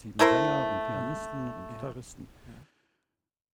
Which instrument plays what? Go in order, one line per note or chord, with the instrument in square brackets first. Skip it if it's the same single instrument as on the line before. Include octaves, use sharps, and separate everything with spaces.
[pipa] A3 E4 A#4 C5